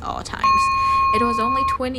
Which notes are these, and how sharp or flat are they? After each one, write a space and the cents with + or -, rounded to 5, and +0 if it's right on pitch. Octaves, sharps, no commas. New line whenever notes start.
C#6 -45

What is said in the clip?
all times. It was only 20